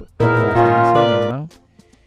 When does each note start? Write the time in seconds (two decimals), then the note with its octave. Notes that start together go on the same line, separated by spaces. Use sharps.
0.20 E2 A#2 D#4 E4 A#4
0.55 A#2 D#3 C#4 F4
0.95 A#4 B4 D5